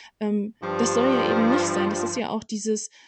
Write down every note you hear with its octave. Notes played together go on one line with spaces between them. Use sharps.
G2 F3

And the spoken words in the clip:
Ähm, das soll ja eben nicht sein. Das ist ja auch dieses,